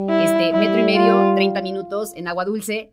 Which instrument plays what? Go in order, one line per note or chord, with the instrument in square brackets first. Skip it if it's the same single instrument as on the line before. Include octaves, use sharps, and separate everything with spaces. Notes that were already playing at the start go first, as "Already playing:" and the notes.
Already playing: [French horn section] G3
[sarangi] E4
[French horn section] G3 [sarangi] E4
[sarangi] F4